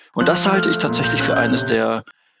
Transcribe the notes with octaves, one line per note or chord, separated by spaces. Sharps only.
F3 F#6
A3 F6
A#2
G6
C#4 F#6
G6
C3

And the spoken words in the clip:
Und das halte ich tatsächlich für eines der